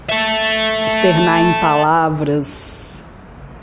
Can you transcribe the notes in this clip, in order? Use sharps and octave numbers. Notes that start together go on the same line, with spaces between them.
A4 E5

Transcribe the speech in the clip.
externar em palavras,